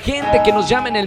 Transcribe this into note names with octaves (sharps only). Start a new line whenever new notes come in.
F#5
B2 G#3 D#4 A4 G#5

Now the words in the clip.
gente que nos llama en el